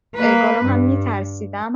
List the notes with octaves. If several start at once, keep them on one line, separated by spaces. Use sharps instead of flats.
A#3 B4
G2